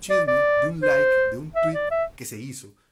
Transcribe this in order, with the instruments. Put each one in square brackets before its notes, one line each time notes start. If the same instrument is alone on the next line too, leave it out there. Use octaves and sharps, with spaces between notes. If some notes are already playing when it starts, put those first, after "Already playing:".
[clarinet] D5
D5
C5
E5
D5
E5